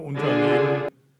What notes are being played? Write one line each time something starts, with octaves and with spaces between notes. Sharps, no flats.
D3 F4 G#4